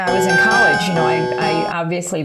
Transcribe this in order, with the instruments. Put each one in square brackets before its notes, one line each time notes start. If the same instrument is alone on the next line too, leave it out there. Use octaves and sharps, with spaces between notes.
[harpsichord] B2 F#5
G5
G#3 G5
F#5
B2
G#3